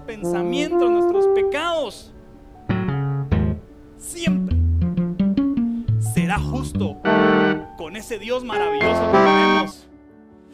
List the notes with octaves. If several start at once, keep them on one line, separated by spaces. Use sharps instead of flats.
F3
F4
G4
A2 F#3
C#3
D#2 G#2 F3
F#3
E2
F3
F3
G3
C#4
A#3
A2
F3
D2
G2
D#3 G3 A3 F#5
G#4
F2 A3 C7
G3 C4 E4 G4
D#4 G5 C#6